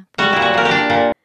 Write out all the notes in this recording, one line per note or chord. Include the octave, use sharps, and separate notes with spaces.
G3 F#4
A#2 E4
F#4
A#2 A#4
G4
D4
A#2